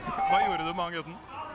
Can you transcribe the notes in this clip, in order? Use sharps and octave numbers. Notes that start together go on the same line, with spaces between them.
G5
G5
G#5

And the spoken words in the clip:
Hva gjorde du med han gutten?